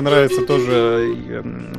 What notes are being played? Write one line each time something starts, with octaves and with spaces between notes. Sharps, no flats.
G#4
F#4
F#4
F4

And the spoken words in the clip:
нравится тоже э,